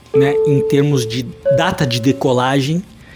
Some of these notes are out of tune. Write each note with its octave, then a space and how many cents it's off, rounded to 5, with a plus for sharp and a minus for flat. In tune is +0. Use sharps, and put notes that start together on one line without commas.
A4 -5
C#5 +0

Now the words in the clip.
né, em termos de data de decolagem,